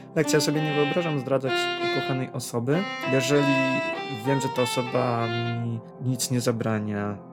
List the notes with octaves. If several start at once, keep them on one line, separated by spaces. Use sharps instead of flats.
D4
C4
F4
F4
C4
E4
E4
G4
A#4
A4
G4
F4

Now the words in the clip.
lekcja. Ja sobie nie wyobrażam zdradzać ukochanej osoby, jeżeli wiem, że ta osoba mi nic nie zabrania,